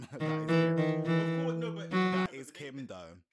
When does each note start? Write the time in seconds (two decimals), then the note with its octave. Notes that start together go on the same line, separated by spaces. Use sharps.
0.20 D#3
0.49 E3
0.77 D#3
1.06 E3
1.92 F#3